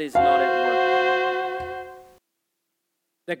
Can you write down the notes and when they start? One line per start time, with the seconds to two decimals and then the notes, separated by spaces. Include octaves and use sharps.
0.15 F#4 C5 F5